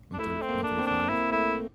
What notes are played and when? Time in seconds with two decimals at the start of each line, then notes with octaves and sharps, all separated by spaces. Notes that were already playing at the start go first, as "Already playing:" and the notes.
0.14 D4
0.18 A3 E4
0.42 C4
0.49 A#3
0.64 D4
0.78 C4
0.87 D4
1.09 A#3 E4
1.31 A3 E4